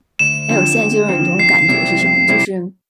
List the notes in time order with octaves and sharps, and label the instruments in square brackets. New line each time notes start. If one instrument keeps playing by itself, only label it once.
[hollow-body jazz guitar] D2 [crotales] E7
[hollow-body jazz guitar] D3 F3 C4
D2
D3 F3 C4
[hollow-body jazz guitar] F2 [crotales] C7
[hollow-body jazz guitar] C3 G3 C4 E4
F2
C3 G3 C4 E4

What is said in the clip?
哎，我现在就有一种感觉是什么？就是